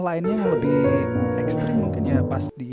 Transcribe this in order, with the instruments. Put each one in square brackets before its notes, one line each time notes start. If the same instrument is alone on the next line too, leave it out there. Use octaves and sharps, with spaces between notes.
[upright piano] F#3 A4
A#4
A#2
B4
A#1 C#5
A#1
D#3
F#2
G1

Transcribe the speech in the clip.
lainnya yang lebih ekstrim mungkin ya pas di